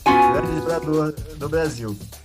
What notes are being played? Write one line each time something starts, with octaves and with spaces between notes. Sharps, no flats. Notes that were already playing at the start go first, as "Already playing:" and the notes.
B3 C#4 F4 F#4 G#5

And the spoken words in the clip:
grande jogador do Brasil.